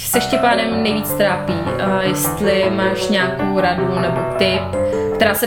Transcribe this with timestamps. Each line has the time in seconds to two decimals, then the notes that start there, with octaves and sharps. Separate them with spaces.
0.14 C2 F#5
0.32 C4 E5
0.51 F#3 D5
0.71 G1
0.90 D3 D5
1.09 D3 C5
1.29 G2 D5
1.48 G1
1.66 B2 C5
1.86 C2 B4
2.05 D3 B4
2.24 E2 B4
2.44 F#3 A4
2.63 A2
2.82 F#3 B4
3.01 F#3 D5
3.20 C3 E5
3.39 D4 F#5
3.58 E2 G5
3.78 C3
3.97 B2 E5
4.16 B2 E5
4.30 D5
4.35 F#1 E5
4.54 F#2
4.73 G2 C5
4.93 G2 A4
5.12 F#1